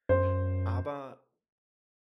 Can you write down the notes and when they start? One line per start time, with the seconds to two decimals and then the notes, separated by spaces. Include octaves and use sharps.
0.09 F#2 C5